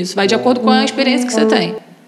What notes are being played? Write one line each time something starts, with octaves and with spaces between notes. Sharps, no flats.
B2
A3
B3
A3